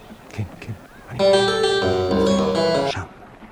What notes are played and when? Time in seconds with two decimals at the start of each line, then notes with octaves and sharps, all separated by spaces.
1.20 G3
1.33 G4
1.48 A4
1.63 G4
1.82 F#2
2.11 C2
2.27 C#5
2.39 D#2
2.55 E3
2.75 C#3